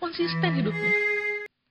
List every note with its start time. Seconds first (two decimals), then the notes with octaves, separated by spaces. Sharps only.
0.17 E3
0.71 G#4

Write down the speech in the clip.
konsisten hidupnya